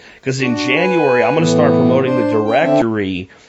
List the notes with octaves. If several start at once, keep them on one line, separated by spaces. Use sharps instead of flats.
D4 F#4
B4 G#5
A2 E3 B3
D4 C5
C#4 G5
D3 C4 D4 E5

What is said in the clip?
Because in January, I'm going to start promoting the directory